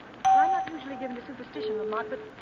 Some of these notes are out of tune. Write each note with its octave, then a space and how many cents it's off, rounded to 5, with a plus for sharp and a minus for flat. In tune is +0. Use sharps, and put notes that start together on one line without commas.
G5 -35
A4 -40